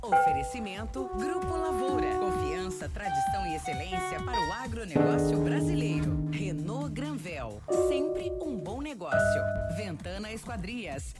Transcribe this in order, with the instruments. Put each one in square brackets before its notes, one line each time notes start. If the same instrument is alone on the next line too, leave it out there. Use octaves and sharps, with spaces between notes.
[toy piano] B4 G5
[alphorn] F#4
[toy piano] D#4
[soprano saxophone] G5
F#5
F#4
A#5
[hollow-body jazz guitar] D#3 B3 D4 D#4 G#4 A4
[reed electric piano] F4 F#4 D5 D#5
G2 D#5 E5 F#6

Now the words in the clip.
Oferecimento Grupo Lavoura. Confiança, tradição e excelência para o agronegócio brasileiro. Renault Granvel. Sempre um bom negócio. Ventana Esquadrias.